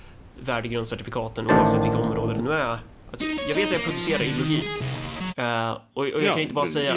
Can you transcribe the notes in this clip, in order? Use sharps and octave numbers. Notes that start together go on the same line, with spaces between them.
A1 A2 D#3 D4 C5 A5
D#4
C#5
D#4
A#3
F3
G3
D3
D#3
G#4
C2
D#2
F#3